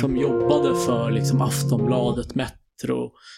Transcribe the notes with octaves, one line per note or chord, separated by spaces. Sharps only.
F4
A#4
F4
F4 C5
F4
F3
C#3
C#3
C#3
A#3
C#3
F3
G3 G#4
G3